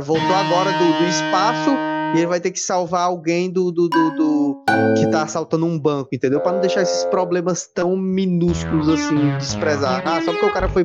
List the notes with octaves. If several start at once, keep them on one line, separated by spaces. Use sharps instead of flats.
D#4 A#4
C#4 B5 G6 G#6
A2 C4 G5 F#6
F2
E2
D4
C#3
G#2
F#3
E4
G#4
G1